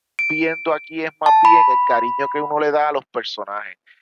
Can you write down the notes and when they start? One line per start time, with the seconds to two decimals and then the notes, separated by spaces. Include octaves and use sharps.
0.19 D7
1.26 A5
1.45 B5